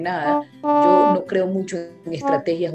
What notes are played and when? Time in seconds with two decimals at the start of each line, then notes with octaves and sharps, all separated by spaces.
0.25 D4
0.65 D4
2.23 C#4